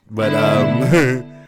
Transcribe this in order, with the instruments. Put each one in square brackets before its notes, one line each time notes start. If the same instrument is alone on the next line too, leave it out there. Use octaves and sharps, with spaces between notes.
[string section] D3 B3 E4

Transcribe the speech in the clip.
But um